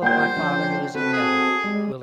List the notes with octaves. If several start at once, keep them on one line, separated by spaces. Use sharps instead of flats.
G3 A#3 C5 F#5 G5 G6
F3 C#4 D4
C4 F#4 A4 B4
G#4
G3 G#3